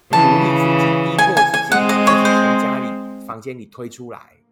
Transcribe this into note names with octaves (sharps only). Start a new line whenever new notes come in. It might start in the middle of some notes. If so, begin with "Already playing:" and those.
C#3 E3 A5
G#5
G#5
G#5
G#3 C4 F#5
D#5
C#5
C5